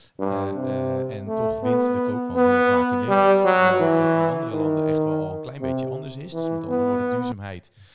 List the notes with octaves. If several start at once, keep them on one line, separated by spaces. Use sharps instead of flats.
G2
C3
A3
B3
B3
G3
F#3
E3
D#3
C3
E3
B3